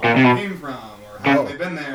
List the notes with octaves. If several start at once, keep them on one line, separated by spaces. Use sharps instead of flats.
A#2
C3
B2
C#3